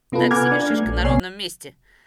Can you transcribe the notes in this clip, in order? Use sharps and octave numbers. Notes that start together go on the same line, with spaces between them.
C3 B3 F4 A4 B4
F#5 G#5 A#5 D6 F6 G#6
D4
A3
A#1
C2 C3 B3 C#5 G#5 C7